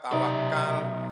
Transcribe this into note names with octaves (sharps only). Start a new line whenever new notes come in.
B1 C3 D#4 D5 E5